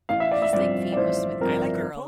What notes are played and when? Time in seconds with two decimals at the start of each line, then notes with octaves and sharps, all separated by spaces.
0.09 A1 F5
0.20 E5
0.32 D5
0.42 E5
0.53 G2 F3 C4 D5
0.92 D5
0.97 A1 C5
1.41 G2 F3 C4 A#4